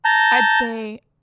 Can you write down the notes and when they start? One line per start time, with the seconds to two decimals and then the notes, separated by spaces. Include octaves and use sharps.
0.05 A5 A#5 G6